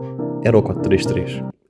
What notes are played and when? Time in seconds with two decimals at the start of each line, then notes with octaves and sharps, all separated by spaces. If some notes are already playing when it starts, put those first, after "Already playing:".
Already playing: C3 A#4
0.19 E3 A#3 D4
0.47 C3
0.76 E3 A#3 D4
1.05 C3 A#4 D5
1.34 G3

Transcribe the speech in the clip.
era o 4-3-3.